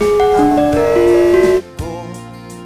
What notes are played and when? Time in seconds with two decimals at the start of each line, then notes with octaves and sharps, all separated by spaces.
0.01 G#4
0.20 F#5
0.39 D4
0.58 D5
0.77 A#4
0.96 F4
1.14 D5
1.34 F#4